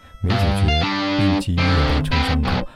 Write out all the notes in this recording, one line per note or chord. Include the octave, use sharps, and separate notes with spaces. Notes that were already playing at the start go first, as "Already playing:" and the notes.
G2
F5
G3 D4
D3 C4
C4 B4
B1